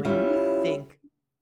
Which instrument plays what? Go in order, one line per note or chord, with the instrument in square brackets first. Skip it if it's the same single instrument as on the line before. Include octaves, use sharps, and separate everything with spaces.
[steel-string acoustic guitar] G3 C#4 E4 F4